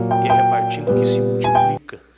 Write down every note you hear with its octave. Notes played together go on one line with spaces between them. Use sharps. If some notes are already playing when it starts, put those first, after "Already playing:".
Already playing: A#2 F#3 A#3
G5
G5
A#2 G3 B3
G#5
G5